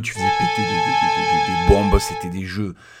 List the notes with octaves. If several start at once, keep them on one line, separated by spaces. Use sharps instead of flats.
A4 G#5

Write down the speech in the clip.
Tu faisais péter des, des, des, des bombes, c'était des jeux.